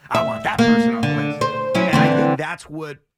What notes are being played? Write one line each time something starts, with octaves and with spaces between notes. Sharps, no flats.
E5
A#3
D3
C5
F#3 C#4 E4
D3 E3 C4